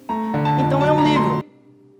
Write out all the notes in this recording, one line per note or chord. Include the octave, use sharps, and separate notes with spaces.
A3 A#5
D3
A5
F2
F#3 A5
A#5
A3
C6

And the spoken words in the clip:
Então é um livro